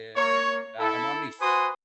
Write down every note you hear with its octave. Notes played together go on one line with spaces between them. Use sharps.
A#3 C#5
E4 A4
F#4 B4 C5 G#5 C6 D#6